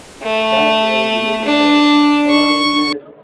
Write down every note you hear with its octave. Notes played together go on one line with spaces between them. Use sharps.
A3
D4
C#6